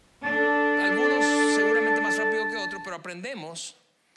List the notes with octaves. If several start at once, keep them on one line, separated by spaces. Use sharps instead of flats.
D4 A4 A5